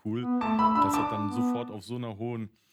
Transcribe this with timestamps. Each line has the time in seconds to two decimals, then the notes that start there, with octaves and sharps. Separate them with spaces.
0.23 B3
0.41 A3 A5 D6
0.58 A3 B5 E6
0.75 D4 B5 E6
0.94 D4 A5 D6
1.27 B3